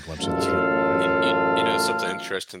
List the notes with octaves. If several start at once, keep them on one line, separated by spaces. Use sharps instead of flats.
A1 F#2 F4 A4 F5